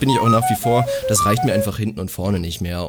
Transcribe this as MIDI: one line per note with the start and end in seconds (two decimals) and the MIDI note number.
0.08 0.25 82
0.25 0.36 87
0.41 0.55 78
0.63 0.86 77
0.86 1.00 73
1.02 1.17 72
1.17 1.32 86
1.37 1.45 78
1.50 1.64 73